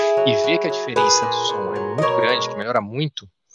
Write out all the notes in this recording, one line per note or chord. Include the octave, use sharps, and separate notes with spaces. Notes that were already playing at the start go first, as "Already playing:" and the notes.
Already playing: E4 G#4
F#3
F#3
F#3
A#2 G#4 B4
A#2
A#2
F#3
D#5
B2 A#4 C#5
G#3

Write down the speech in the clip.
e vê que a diferença do som é muito grande, que melhora muito,